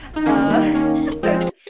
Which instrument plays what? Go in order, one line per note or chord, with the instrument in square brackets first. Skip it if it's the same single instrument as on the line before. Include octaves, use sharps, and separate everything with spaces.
[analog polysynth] D#4
[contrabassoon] D#3 [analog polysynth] A#3 C#4
[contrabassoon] C#3
[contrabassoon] D#3 [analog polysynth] G3 A#3
[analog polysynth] A#3 C#4
[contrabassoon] F3 [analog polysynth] G#3 C4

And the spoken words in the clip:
Uh, then